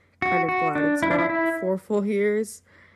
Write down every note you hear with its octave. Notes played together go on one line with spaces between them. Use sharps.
F#4
F#4
D4
E4
D4
E4
E4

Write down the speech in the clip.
kind of glad it's not four full years